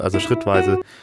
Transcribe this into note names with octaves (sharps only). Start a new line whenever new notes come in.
E4
F#4